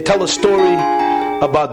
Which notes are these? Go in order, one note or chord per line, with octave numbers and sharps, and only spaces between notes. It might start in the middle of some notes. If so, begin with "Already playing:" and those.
D4
F4 G#4
D4 F5 G#5
F4 G#4 G#5 C6
D4 G5 A#5
G#4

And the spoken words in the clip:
tell a story about